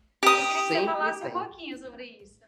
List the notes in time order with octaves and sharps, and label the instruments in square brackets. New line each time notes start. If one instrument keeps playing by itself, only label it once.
[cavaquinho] G4 D#6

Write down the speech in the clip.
E eu queria que Sempre você falasse tem. um pouquinho sobre isso.